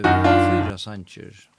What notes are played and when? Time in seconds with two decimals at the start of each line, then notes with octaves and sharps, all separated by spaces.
0.04 F#2 D#3 D#4 F#4
0.24 D4 F4